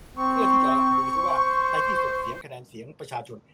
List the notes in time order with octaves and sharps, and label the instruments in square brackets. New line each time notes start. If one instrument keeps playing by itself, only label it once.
[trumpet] C4 [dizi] C#6
[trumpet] C5